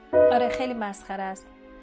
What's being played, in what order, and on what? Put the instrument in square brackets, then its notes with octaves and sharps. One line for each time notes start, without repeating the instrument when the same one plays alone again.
[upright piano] B4 D#5